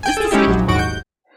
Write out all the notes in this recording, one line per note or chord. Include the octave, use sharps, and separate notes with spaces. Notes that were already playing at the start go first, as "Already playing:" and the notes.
G5 G#5
G#4 A4
G#3 C#4 D#4 E4 G4
A#1 F#3
D#2 G#2 F#4 D7
G6